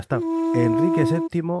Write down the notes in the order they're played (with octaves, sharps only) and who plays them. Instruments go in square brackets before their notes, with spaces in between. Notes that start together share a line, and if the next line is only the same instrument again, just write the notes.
[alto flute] F4
E4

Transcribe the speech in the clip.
está. Enrique VII